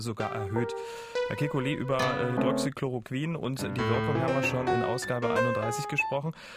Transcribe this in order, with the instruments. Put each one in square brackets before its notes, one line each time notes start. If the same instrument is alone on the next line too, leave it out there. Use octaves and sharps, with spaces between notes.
[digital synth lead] G4
[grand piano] A#4
[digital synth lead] B4
[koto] C#3 B3
[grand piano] A3 C4 C#4
G2
A2
A2
E3
C4
E1
F#4
A6
A#3
C5
G#4
A5